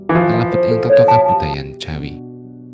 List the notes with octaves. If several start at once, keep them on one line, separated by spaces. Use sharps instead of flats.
E3
F3 E5
E5
C5
A4
C#5
A5
A5